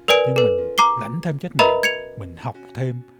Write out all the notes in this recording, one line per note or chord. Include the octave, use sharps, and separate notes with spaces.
A#4 B4 D5 G#5 D7
A4 B4
A#5 D6 C7 G7
A#4 B4 D#5 E5 A#5 B5
G#6 C#7 F7